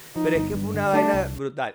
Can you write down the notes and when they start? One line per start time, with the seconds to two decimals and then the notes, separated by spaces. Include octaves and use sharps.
0.15 F3 D#4
0.35 G1
0.54 G2
0.74 D3
0.93 A3 D4
1.13 C2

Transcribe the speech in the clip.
Pero es que fue una vaina brutal.